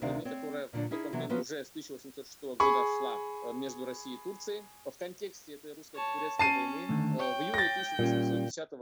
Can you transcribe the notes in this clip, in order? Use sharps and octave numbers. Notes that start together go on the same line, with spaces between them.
D2 C3 D#3 D4 F5
C4 C#5
A#2 D3 F#3 D4
C#4 D#4 E4 G#4
C3 E3 F#3 B3
F3 F#3 B3 C#4 F#4
G#4 B5 C#6
C#5 A5
C#4 A5 C7 D#7
D3 D#3 A3
C#5 G5
A6 A#6
A#2 G3 C#4